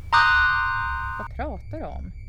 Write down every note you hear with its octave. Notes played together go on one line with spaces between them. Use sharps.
A#5 C6 D6 D#6 F#6 G6